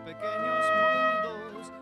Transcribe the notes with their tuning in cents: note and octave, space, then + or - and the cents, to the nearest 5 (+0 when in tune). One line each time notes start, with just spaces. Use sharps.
D#5 +35